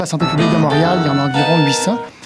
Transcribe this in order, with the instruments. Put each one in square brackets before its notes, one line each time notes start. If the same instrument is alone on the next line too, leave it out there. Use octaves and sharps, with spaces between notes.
[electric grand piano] B1 C3 A5 [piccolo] E6
[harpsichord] A3 D5 [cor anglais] B3 [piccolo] D#5
[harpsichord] E2 A4 [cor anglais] G#4 [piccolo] G5 [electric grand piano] G#5 A6
[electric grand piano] F#2 D#3 F#3 [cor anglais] F#5 [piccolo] E6
[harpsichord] B3 D#4 [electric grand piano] B4 F5 A#5 [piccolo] A5
[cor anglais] A#4 [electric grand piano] B4